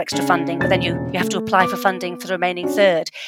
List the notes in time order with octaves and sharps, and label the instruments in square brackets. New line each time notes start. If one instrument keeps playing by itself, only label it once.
[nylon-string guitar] C#3 D4
[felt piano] E1 A#2 A6
A3
[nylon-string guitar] B3 [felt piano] D6
[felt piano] C#4 D4 F#4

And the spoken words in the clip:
extra funding. But then you, you have to apply for funding for the remaining third.